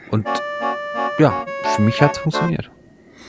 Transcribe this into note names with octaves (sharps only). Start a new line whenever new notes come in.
A#3 C#4 F#4 D5
A#3 C#4 F#4
A#3 C#4 F#4
A#3 C#4 F#4 C#5
C#5
A3 D4 F#4
A3 D4 F#4
A3 D4 F#4 C5